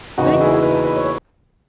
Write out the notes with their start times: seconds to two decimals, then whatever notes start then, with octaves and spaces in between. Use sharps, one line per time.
0.18 F#1 E2 C#3 E3 D#4 F#4
0.41 E4 G#4
0.62 B4 D#5
0.84 B4 D#5
0.96 C#5